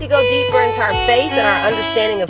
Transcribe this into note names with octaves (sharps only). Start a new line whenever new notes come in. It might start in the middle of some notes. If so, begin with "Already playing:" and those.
B4
A4
F#4
C#4
E4